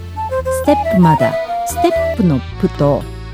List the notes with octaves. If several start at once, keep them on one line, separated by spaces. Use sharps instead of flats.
A5
C5
C5
G#5
E5
A#5
E5
E5
F5
F5
E5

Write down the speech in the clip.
ステップまだ、ステップのプと